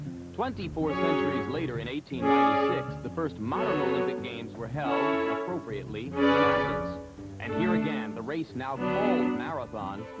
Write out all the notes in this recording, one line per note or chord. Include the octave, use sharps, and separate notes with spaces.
F#3 C#4 G#4 C#5
C#4 G#4 D5
F#3 B3 F#4 A4 C#5
C#4 E4 A4 C#5
C#4 G#4 B4 D5
A3 D4 A4
F#3 B3 D4